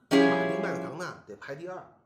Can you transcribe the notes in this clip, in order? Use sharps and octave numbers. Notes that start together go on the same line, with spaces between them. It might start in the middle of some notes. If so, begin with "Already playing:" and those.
F3 G3 C#4 E4 G#4 C#5